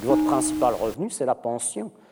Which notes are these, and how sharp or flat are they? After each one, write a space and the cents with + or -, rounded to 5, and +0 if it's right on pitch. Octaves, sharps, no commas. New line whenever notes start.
D#4 -15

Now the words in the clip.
que votre principal revenu, c'est la pension.